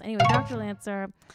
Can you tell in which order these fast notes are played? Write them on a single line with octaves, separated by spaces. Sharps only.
F5 C#6 A5 C#5